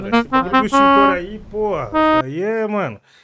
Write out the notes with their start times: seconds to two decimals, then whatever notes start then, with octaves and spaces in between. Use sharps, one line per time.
0.13 A#3
0.33 C4
0.53 C4
0.73 C#4
1.94 D#4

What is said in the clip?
muito esse bagulho foda. do extintor aí, porra, isso aí é, mano.